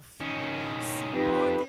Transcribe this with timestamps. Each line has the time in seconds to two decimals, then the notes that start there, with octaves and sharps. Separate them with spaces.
0.20 D#3 C#4
1.13 F2 D#4 G4 B4